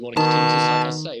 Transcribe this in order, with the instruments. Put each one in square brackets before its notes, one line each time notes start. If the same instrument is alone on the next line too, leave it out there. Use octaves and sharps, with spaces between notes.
[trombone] B2 [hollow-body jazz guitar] D#3 [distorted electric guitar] A5